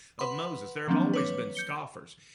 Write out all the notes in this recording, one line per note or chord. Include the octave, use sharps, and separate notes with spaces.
B4 F#5 B5 C6
D#3 F3 F#3 A#3 C4 D4
B4 C#5 D6
G6 C#7 G7